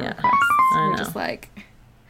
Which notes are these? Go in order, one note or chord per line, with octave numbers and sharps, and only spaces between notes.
B5
C#6
F6
D6
C6